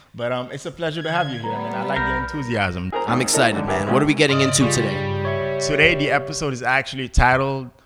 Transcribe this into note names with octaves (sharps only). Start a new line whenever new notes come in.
D3 G#6
G3 B3 A#5
B1 A#4 B5 G6
G#4 A#4 C5 A#5
G#1 D#2 D#6
E4 A4 A#4 C#5 D#5
G#2 D3
G4 G#4 A#4 B4 E5 F#5
G#1 C#2 C#3 G#3
G#2 C#3 D5 D#5 D#6
G3 F4 G#4 C#6
G2
C#5 E5 C#6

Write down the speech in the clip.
But um, it's a pleasure to have you here, man. I like the enthusiasm. I'm excited, man. What are we getting into today? Today, the episode is actually titled